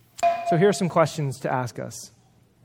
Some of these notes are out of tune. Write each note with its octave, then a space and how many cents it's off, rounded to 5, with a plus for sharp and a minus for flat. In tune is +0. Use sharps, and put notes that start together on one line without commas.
F5 -25